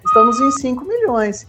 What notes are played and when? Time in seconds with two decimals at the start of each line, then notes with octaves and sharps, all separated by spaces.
0.06 D#6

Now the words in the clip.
Estamos em 5 milhões.